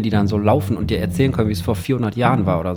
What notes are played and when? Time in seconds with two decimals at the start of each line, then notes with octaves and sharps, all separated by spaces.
0.11 F#2 A#2 D#3 G#3
0.36 G2
0.81 F#1 D#2 D3
0.93 F#1 E2 G#2 F3
2.24 D3 F3 G#3 A3
2.43 G2 D#3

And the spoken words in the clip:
die dann so laufen und dir erzählen können, wie es vor 400 Jahren war oder